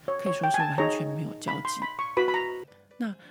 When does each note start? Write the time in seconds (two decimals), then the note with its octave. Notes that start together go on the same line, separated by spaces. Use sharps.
0.08 C#5
0.26 C#5
0.44 G5
0.54 G#5
0.60 A5
0.78 D#4 G#4 C#5 A#5
1.48 B5
1.65 C6
1.82 B5
1.99 C#6
2.17 F#4 B4 B5
2.28 B5
2.34 A#5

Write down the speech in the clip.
可以说是完全没有交集。那